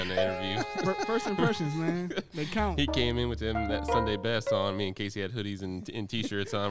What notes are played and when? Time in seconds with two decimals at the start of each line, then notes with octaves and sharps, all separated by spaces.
0.17 G#4 C#5 E5
2.59 D2
2.88 D#4 D5
3.55 F5
3.69 D4
3.88 A#4 C5 F5 B5
4.47 C#5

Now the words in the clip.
on the interview. First impressions, man, they count. he came in with him that Sunday best on. Me and Casey had hoodies and, and t-shirts on.